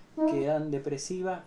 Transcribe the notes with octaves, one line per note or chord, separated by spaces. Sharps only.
D#4
E4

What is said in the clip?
que eran depresivas.